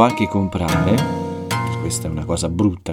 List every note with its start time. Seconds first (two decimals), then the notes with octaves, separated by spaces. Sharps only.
0.10 D#4
0.68 F#2 B2 D#3 F3
0.98 A#3
1.51 A#2 C6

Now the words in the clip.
anche comprare, questa è una cosa brutta